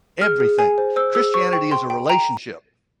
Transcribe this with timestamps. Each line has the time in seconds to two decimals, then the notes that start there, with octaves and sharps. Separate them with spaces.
0.21 G#4 F6
0.40 G#4
0.59 G#4 G#5
0.78 C5
0.96 C5 E6
1.15 G#4 E6
1.34 C5 C#6
1.53 G5 C#6
1.72 G5 C6
1.90 G5
2.09 G5 A#5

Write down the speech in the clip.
Everything. Christianity is a relationship.